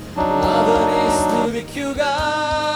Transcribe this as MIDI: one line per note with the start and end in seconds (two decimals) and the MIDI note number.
0.17 1.45 54
0.17 1.45 62
0.17 1.45 63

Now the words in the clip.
അവനെ സ്തുതിക്കുക.